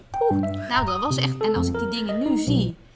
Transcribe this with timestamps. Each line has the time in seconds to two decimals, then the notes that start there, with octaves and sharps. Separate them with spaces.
0.14 G5
0.31 G2
0.43 E5
0.74 A#5
0.88 D#6
1.10 C3
1.41 A4
1.56 F2
1.75 A#4
2.09 D#5
2.26 D#4
2.47 B1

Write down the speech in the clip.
Poeh. Nou, dat was echt. En als ik die dingen nu zie,